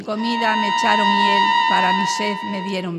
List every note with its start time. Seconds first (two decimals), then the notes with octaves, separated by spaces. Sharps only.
0.21 A#5 B5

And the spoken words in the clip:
comida me echaron hiel, para mi sed me dieron